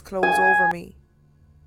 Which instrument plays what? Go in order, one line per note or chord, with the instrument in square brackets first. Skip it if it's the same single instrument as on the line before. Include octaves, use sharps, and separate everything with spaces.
[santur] G#5